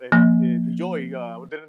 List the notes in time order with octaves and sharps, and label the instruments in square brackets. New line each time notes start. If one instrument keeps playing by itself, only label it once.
[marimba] F3 A#3